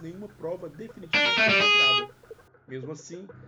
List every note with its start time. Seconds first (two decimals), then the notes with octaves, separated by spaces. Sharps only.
1.15 D4
1.26 A#4
1.38 A3
1.49 G3
1.61 G#4